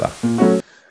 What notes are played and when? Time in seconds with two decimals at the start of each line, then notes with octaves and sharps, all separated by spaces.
0.23 A#2
0.38 F#3 A3 C#4 F#4